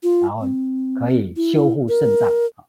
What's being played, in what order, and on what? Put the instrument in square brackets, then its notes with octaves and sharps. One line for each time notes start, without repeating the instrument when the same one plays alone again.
[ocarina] F4
C4
E4
A#4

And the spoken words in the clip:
然后可以修护肾脏。